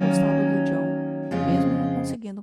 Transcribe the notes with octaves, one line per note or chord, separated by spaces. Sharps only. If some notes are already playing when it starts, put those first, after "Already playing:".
Already playing: D#3 F#3 A#3 C#4
F2 C#3 G#3 C4 F4